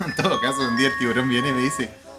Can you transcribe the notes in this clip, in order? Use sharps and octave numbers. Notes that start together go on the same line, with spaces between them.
A6
C#6
G#6
A#6
C#6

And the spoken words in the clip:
En todo caso, un día el tiburón viene y me dice,